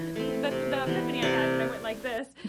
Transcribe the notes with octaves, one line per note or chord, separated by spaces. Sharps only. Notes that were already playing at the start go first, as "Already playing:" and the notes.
Already playing: E3
A3 C4
C3
E3 G3 B3
C3 D5